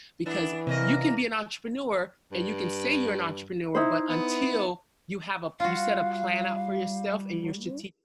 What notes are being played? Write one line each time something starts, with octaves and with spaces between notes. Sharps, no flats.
E3 B3 D4 E4
E2 C3 A#3 D#5
G2
D#4 E4 C5
B3
G3 F4 F#4 F5